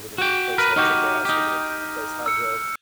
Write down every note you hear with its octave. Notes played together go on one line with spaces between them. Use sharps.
F#4 G5
A#4 B4 F6 D#7
D#4 F#4 G4 F6 G6
D#4 G4
E6 C#7